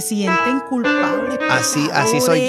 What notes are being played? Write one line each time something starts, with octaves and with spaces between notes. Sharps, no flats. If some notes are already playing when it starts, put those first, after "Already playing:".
Already playing: A4
A4
E4 A#4
D4 C5
C#5
C5
D5
D#4
E4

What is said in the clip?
sienten culpables. Así- así soy